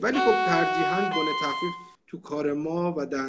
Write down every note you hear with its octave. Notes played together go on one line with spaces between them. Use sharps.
F#4
C6